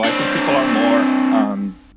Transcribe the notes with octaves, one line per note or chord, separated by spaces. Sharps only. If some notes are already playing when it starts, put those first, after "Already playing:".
C4 D4